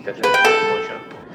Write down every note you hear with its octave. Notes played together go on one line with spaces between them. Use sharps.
B4
G5
A4